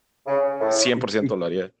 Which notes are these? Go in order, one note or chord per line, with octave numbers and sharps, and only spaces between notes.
C#3
A2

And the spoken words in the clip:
100% lo haría.